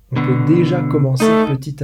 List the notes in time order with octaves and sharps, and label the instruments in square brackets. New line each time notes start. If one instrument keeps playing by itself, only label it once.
[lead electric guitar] B2 D3
[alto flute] A3 [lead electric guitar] D#4 A4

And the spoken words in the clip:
on peut déjà commencer petit